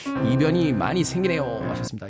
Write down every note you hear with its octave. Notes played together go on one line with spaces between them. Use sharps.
C#4
C#2 C3 E3 C4
C4
A#1 A#2